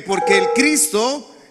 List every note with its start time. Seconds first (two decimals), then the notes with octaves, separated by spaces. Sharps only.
0.11 G5
0.16 G#5
0.22 B4
0.27 A#4
0.33 E6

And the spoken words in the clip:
Porque el Cristo,